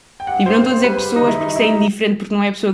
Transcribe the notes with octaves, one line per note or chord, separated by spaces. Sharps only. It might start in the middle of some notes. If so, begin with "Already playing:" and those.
G5
G2 F#5
G2 C5
G2 C5
G3 B4
G3
D#4
D#3
E4
G3 D#4
E4
G3 D#4